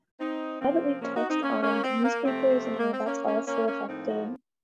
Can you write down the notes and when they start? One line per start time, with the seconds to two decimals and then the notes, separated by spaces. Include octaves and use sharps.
0.20 C4 D#4
0.61 C3 F3 A#3 C4
1.02 A#3 C#4
1.16 D#4 F#4
1.29 C4 D#4
1.42 A#3 C#4
1.63 A#3 C#4
1.84 C4
2.04 A#3
2.25 C3 F3 A3 C4
2.65 C4
2.79 A#3
2.93 C4
3.06 A#3 C#4
3.27 A#3 C#4
3.47 A#3 C#4
3.67 A#3 C#4
3.88 A2 F3 A#3 C4 D#4
4.09 D#4 F#4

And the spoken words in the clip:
Now that we've touched on the newspapers and how that's also affected